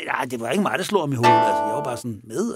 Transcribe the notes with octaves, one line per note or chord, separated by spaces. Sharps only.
E3 A3 D4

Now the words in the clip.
Nej, det var ikke mig, der slog ham i hovedet. Altså, jeg var bare sådan med.